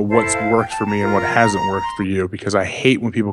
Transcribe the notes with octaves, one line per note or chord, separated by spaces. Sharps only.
E4 A4 C5 A5
F5
G5
A5
A#5
F4 A#4
C6